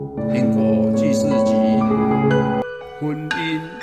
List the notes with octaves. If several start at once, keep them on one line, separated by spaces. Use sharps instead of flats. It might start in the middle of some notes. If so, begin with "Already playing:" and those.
Already playing: C#2
A2 D5
A2
C#5
G#3
B3 C#5
A2
C#5
A2
C#2
G#4
C#2
G#4
C#3
B4